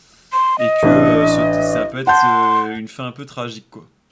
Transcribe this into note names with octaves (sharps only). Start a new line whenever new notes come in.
C6
D#5
A1 D4
F#5 A5 C6 G6